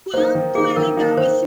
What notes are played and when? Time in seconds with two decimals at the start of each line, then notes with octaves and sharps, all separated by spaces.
0.14 A#3 C5
0.17 D#4
0.35 D#3
0.55 A#3 D#4 G#4
0.76 D#3 A#4
0.97 A#3 D#4
1.17 D#3 C5